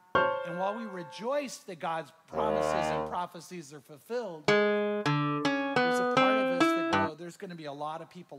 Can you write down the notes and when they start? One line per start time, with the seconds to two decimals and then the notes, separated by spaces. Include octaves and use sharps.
0.15 C5 C#5 A5 C#6 F6 G6
2.34 D#2
4.48 G#3
5.06 D3
5.45 C#4
5.76 B3
6.17 C4
6.60 E4
6.93 G2